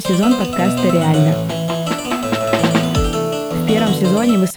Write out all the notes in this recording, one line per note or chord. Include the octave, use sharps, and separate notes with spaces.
G3 C5
D5
B3 E5
C5
B3
E5
B2
E5
B3 C5
E5
A1
F#5
A2 F#5
A1
E3
E3
D4 E5
D5
B3
E5
A2 E5
E5
A2
E5
E3 D5
D5
B3
B4
D4 A4
G4
A3 A4
D4
E2
G2 F#4
E4
D3 F#4
G2 C5
D5
G3
E5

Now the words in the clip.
сезон подкаста «Реально». В первом сезоне мы с